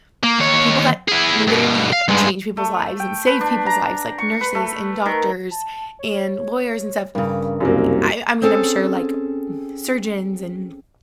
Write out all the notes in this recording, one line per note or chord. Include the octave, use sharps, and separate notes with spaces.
A#3
D#2 C#5
E4 G#4
G2 B2
F5
G2 G#3
A3
G5
B4
D4
A#5
C#6
B4
A3
D#3
A5
C#5
G2 C#3 A#4
C2 F#2 F#3 A#3
C4 C#4 G#4 A4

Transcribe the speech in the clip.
people that literally change people's lives and save people's lives, like nurses and doctors and lawyers and stuff. I, I mean, I'm sure like surgeons and